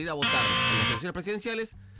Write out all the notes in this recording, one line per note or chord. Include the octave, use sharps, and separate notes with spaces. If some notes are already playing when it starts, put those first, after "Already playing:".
A#3 C5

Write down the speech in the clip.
ir a votar en las elecciones presidenciales,